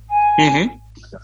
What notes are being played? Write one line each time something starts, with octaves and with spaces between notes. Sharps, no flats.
G#5